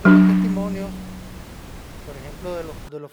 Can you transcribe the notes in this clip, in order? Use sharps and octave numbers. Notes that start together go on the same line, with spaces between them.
F#3 D4